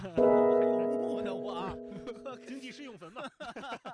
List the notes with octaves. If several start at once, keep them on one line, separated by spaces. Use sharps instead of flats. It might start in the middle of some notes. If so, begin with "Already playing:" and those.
B3 G#4 A#4 B4 D#5 E5